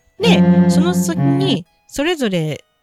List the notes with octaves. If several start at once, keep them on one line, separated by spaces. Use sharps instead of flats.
F#2 F3
C#3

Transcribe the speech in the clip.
で、その先に、それぞれ